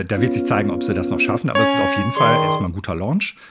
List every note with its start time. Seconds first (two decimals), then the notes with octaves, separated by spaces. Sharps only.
0.17 B3 C#4 F4
1.55 C#4 C#5
2.16 D#3 G#4 D5 C6